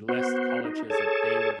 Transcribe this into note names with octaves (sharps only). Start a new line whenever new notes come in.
B3 F#4 C5
D#4
G#4 A4 C#5 A5